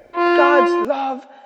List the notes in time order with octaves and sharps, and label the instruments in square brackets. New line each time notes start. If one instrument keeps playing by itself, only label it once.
[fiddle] F4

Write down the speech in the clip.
God's love